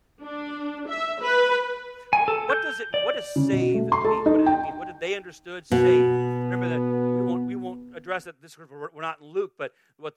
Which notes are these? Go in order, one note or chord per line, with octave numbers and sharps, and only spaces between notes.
D4
E5
B4
G#5
A4
G6
D5
C#3
B2
A3
C6
A4
D#4
G5
B2 B3